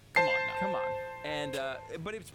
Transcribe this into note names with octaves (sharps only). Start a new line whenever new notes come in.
C5 A5 C7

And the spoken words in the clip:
Come on now. Come on, and uh, but it's